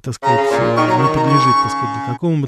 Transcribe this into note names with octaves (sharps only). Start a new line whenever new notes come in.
C#3 A#5
C#3
A#2
D#3 C#6
F#3 A#5
D#3 C#6
A#5
C#3 C#6